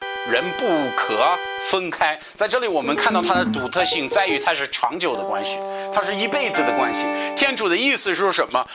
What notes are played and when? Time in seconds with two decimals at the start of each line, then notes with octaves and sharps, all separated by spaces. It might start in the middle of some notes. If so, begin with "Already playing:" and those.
0.02 G4 B4 G5
2.83 A#3
2.96 G#4
3.10 A3
3.22 F4
3.34 G1
3.46 A2
3.58 F6
3.79 F#5
3.92 A#4
4.11 A#4
4.29 G#4
5.14 G3
6.54 D4 A4 F5 F6 G6